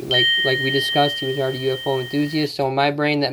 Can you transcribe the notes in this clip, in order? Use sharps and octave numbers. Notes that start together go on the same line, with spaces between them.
A#6 G7